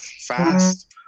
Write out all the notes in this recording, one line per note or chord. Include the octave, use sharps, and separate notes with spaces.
F3
E4
F#3